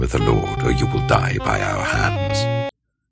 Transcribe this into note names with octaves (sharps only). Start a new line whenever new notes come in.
D#3 G#4
G4
G4
C3 G4
C4
G4
F4
D#4
C#4
D#4
G4
G#2 F4
G2 C#4
G#2 C#4
A#2